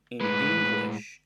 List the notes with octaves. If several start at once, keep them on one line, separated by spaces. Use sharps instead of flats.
A2 G#3 B4